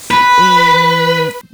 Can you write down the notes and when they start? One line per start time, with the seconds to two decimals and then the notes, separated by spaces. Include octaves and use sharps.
0.11 B4